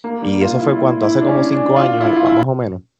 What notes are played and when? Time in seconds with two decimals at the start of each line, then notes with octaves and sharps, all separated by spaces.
0.04 A#3
0.22 G3
0.41 F4
0.59 E4
0.77 E4
1.02 E4
1.21 D4
1.27 C#4
1.52 D4
1.76 F4
2.01 E4
2.16 F4
2.26 E4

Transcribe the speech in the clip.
Y eso fue cuánto, hace como cinco años, más o menos.